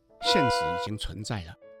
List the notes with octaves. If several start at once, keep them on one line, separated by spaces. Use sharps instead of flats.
B4 F5